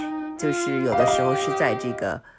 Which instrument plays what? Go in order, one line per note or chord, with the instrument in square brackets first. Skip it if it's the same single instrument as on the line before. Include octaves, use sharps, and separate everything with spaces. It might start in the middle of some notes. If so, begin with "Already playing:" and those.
Already playing: [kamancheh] D#4 [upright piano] G5
[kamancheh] F4
[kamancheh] G4 [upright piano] F5
[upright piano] D#5
F5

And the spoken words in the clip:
就是有的时候是在这个